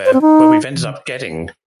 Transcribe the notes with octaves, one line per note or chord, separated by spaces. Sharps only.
C5
C4
D#4